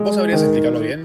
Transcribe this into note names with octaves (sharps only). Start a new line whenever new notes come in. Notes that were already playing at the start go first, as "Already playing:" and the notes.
Already playing: G#3
D#3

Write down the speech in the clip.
¿Vos sabrías explicarlo bien?